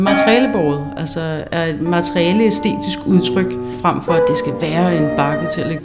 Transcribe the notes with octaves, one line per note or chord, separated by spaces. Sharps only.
C#4 D#5 G5
D4
D4
D4
B2
G3 A#3 B4 G#5 B5
D#5